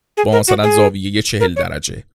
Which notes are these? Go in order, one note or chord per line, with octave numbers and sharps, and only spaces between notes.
G#4
A#4
F#4
G#4
A#4
C#5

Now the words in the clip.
با مثلا زاویه یه چهل درجه.